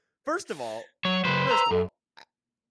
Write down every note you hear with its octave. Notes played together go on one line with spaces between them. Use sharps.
F#3 C#5
C#3 F#3 B4 C5
A#5 E6
F#2 A4